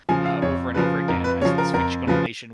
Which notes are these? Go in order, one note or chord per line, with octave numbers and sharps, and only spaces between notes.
C#3 F3 G#5
F5
F2 C#5
C#3 F3 B4
F2 A#4
B4
C#3 F3 C#5
A#4
F2 A#4
C#3 F3 B4